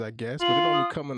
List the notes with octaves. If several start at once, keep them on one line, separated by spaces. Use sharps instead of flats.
F4 F#7
D#6